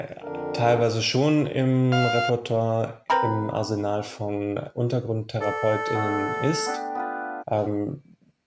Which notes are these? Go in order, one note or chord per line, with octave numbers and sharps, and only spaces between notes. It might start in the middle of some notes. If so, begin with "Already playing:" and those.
F2 D3 D4 A#4
F5
C4 A#4 B4
A4 D5
A3 B3
B3 D4 G4
B3 F4 B4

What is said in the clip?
teilweise schon im Repertoire, im Arsenal von UntergrundtherapeutInnen ist. Ähm,